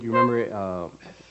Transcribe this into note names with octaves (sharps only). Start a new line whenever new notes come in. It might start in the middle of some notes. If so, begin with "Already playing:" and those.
C5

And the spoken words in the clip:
You remember uh,